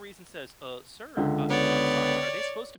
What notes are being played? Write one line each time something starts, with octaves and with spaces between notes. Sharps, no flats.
C#2 D3
B3 C#5 D5